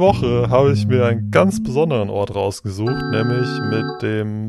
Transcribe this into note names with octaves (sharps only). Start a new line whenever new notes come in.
A#1 F#2 A#2
G#2
A3
D3 B3 C#4 F#4 E6 G6